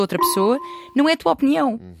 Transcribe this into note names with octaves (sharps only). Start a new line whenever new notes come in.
F4 C6